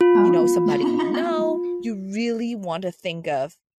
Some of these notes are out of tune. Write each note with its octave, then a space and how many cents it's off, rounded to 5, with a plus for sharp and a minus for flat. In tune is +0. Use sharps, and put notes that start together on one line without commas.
F4 +15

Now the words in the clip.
you know, oh. somebody you know. You really want to think of